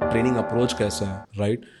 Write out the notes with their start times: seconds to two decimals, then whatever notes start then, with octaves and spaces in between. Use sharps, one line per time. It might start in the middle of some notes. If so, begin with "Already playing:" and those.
0.01 D#2 D5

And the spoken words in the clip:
ट्रेनिंग अप्रोच कैसा है राइट right?